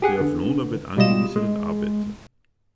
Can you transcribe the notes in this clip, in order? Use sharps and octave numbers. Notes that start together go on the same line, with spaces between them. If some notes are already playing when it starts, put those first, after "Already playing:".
G4 G#4 F#5
D3 B3
B2 G3 F4 D#5 E7
G#3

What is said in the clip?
der auf Lohnarbeit angewiesenen Arbeiter.